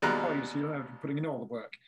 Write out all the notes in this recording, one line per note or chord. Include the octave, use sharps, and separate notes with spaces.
D#2 B2 G3 G#3 A#5 F#6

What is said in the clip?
for you, so you don't have to be putting in all the work.